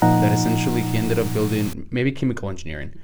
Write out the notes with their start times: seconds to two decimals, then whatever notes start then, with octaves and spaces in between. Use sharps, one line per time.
0.02 A#2 F3 D#4 F#5 A#5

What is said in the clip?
that essentially he ended up building maybe chemical engineering.